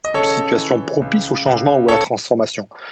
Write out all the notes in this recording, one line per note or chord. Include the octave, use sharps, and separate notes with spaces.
D#5
C#3 A4 C#5
E3
C#2
C#2
A4 C#5